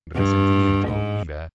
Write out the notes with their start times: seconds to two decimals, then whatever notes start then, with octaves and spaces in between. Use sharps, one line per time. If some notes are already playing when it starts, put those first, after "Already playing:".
0.15 G2
0.88 G#2